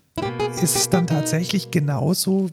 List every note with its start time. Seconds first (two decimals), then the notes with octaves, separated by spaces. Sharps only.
0.18 E4
0.22 A#3 G4
0.25 B2
0.40 G#4
0.57 G4
0.75 G4
0.93 G4
1.10 D#4